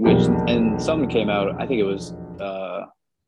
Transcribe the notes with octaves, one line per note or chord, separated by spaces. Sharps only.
E1 B1 F2 A#3 G4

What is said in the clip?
Which and something came out. I think it was uh,